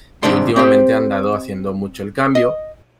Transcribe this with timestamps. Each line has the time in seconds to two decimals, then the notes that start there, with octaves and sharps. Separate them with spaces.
0.23 G#2 C3 D#3 D4 D5 C6
0.56 C4 G4 C5
2.35 D#5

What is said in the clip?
Y últimamente ha andado haciendo mucho el cambio